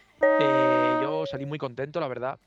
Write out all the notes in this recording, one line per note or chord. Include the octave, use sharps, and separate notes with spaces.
D#4 C#5